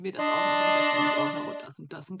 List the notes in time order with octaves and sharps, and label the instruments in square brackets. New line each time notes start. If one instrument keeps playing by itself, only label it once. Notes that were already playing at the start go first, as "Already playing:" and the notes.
[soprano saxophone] D4 [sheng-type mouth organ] D#5 C6